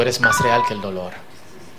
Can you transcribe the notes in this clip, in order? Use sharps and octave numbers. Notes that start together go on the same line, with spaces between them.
F#6
D6
B5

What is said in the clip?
eres más real que el dolor.